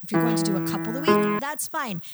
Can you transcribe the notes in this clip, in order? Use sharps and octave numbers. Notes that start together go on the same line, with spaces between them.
E3
G#3